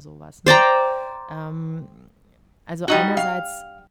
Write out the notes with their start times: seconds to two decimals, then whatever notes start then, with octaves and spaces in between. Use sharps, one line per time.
0.46 C5 D5 G5 A#5
2.88 G3 D#4 F#4
3.17 F5